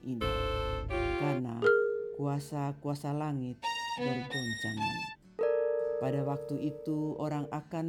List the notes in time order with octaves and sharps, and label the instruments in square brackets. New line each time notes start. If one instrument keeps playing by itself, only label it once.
[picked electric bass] D1 G#1 [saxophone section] D4 A4 C5
[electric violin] F4 [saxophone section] G4 C#5
[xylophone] G#4 A#4 F6
[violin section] A#5
B3
A#6
A5
[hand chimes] A4 A#4 D5